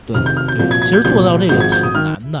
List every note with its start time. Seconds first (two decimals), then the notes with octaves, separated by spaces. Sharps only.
0.15 F1 F2 C3 D#3 F6
0.26 G6
0.37 F6
0.48 G6
0.59 C2 A#2 F3 G6
0.71 G#6
0.82 G#6
0.93 G6
1.04 C2 A#2 F3 G6
1.49 G#1 G#2 F3 G6
1.60 G#6
1.72 G6
1.83 D#6
1.95 D#3 F6